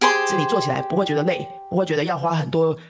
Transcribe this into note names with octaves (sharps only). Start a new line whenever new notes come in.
G4 G#4 C5 C6